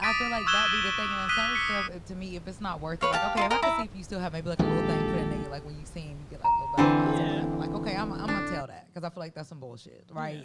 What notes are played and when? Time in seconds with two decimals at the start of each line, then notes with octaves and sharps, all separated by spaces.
0.02 D6 D#6 A6 B6 D7 D#7
0.46 C#6 E6 F#6 G#6 E7 G7
1.29 D#6 F#6 B6 D#7 G7
1.55 B6 C#7
3.01 B4 C#5 F5
3.13 G4 F5 A5
3.37 F4 G#4 A#4
3.51 A#4 D#5 G#5
3.62 E4 E5 A5 A#5
4.59 A#1 D#3 G#3 G4 A4
6.44 A#5
6.78 D3 E3 C4 D4
8.28 D4